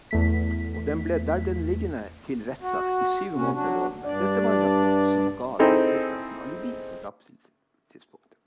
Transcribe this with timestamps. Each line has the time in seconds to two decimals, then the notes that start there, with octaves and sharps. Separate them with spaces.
0.11 E2 A3 B6
2.61 F#4
3.34 C3 C#4 F#4
3.53 F#3 D4 F#4
4.05 G2 D4 D5
5.59 C4 D#4 E4 G#4 A4